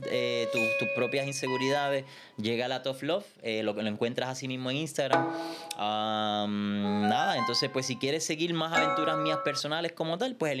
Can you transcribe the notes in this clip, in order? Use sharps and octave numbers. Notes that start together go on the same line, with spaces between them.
C#5
D#7
B5
E3
G#4
F#5
G5
C6
B4 C#5 F#5 G#5 E6 G#6 C#7